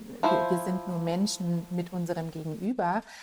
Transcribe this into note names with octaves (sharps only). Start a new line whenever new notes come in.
F3 E4 C5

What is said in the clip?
wir, wir sind nur Menschen mit unserem Gegenüber,